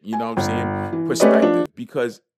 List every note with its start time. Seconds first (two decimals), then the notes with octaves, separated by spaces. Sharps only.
0.13 G#5
0.37 G1
0.93 E3
1.20 A3 C#4 G4 B4 D5 D#5
1.42 F3 D4